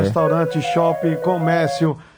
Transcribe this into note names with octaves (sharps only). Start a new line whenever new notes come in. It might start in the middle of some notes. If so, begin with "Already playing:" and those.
C#5
B4
F#5
F5
D#5
C#5
B4
D#5
F5
C#5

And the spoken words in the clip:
restaurante, shopping, comércio,